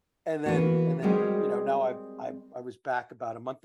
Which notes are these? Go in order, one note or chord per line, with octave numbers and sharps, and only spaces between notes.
E3 A#3 B3 F#4
G3 G#3 C4 F#4 G#4 A#4